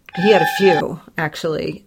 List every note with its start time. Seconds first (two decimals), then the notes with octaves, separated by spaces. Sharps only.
0.11 G5 G#5 A6